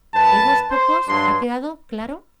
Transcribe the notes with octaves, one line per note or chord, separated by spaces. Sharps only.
F#2 B4 A5
C5
G2 F#3 D4 C6